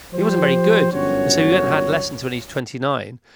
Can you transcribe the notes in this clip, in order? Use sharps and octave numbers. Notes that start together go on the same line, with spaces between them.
F3 G4 C5
G1 F#2 C#4 F#4 C#5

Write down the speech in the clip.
He wasn't very good. And so he went and had lessons when he was 29.